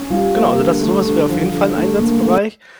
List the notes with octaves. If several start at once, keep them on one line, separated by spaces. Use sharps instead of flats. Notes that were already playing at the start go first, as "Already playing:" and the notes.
Already playing: C#4
G3 F4
A#3
D3
A3
D3
F3
D3
A3
D3 A#3
A3
F3